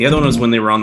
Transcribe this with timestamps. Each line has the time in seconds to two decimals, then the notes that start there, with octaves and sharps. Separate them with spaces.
0.10 E3
0.17 C4
0.23 E3
0.30 A#3
0.37 F4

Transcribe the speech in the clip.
the other one was when they were on